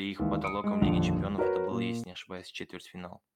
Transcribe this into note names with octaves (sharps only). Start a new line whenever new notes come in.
D#2 E3 G#3
D#6 C#7 D7
G#3
D#1 A#1 F2 D3 F7
F#4 A#4 B4 C#5
A#2